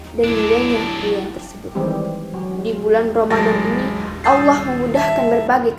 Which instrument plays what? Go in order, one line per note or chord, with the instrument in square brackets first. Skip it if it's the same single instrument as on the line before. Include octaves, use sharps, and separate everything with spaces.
[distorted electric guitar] F#3 D4 [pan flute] E4
[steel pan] D#3 E3 G3 G#3 C4 G4
F#3
[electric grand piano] A1 F#3 G#3 A5 A6 A#6
D#6 E6 G6 A6 C7
E5 A5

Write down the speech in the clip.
dan mulianya bulan tersebut di bulan Ramadan ini Allah memudahkan berbagai